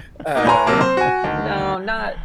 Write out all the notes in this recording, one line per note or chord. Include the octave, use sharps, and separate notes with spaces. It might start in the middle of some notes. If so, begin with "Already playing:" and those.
A#3 D#4
B4 C#5 G#5 A#5 C6
C3 F#3 A#3 A5
C4 C5
F#4 G#5
D2 D#3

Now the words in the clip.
uh, no, not.